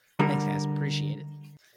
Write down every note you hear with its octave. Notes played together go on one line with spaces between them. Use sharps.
D3 G3 A#4